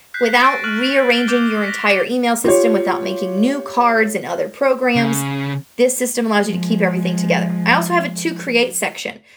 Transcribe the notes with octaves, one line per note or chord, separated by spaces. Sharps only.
F#6 G6 B6 C7
C#6 A6 A#6 D7 E7
C#6 F6 F#6 F#7
G7
D6 G6 E7 F7
A#6 B6
F4 G4 C#5
C#3
F3 G#3